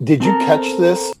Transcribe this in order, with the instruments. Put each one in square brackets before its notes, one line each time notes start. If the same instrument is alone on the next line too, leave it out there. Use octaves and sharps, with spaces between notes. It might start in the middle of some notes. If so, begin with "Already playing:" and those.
[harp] C4 A4 A#4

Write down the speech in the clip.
Did you catch this?